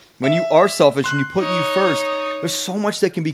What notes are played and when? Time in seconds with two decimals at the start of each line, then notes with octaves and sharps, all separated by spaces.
0.24 E5
1.04 C6 F#6
1.38 D#4 C#5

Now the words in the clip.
when you are selfish and you put you first, there's so much that can be